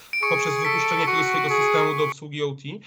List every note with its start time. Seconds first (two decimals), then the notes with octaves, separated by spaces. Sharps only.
0.13 D7
0.22 G#4 C#6 C#7
0.65 A4 B6
0.97 B6
1.07 F#4 C#6 C#7
1.50 G#4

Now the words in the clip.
Poprzez wypuszczenie jakiegoś swojego systemu do obsługi OT